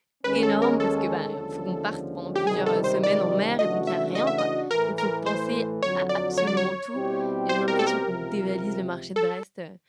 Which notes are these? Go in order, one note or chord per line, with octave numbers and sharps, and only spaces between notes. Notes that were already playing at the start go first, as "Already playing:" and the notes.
D#2 D#3 G#3 C#4 B4
A4
A#4
A4
D#2 D3 F3 G#3 C#4
G4
C#2 C3 D#3 G3 G#4
A4
C5
D5
C#3 E3 A3 D4 F#4 D#5
E5
D#5
E5
D#5
A2 E3 A3 A#4
A#4
C5
F2 D3 F#3 C#5
D5
C#5
D5
C#5
B2 G3 C4 E4 G4
C5
A#4
A4
A#4
C#2 C3 F3
A4